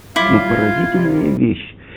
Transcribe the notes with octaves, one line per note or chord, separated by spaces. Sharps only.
F#3 G3 E4 F4 D6
B2 G#6
C3 G3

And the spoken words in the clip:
Но поразительная вещь.